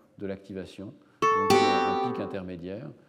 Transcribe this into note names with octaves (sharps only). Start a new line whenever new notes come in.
A4 C#6
B3 C4 F#4 G4